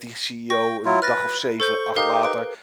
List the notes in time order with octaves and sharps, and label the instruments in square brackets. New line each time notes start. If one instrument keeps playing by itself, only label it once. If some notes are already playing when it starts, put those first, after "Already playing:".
[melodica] G5 [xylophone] C#6 A#6
[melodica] F#3 E4 F4
[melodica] B4 [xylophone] F6 A6 A#6
[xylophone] A4 C5 G6 [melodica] C#6
[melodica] D#4 G4 [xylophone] A#4 F5
[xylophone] B4 D7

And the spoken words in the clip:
die CEO een dag of zeven, acht later